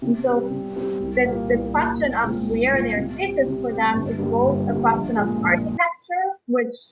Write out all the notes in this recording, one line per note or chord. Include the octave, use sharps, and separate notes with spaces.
C3
G3 C4
C3
G3 C4
C2
A#2 G3 A#3
C2
A#2 G3 A#3
C2
A#2 G#3 C4 F4
C2
A#2 G#3 C4 F4
C3
G3 C4 G4
C3
G3 C4 G4
G1
G2 G3 A#3
G1
G2 G3 A#3
A#1
A#2 G#3
A#1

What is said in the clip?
And so this, this question of where there are spaces for them is both a question of architecture, which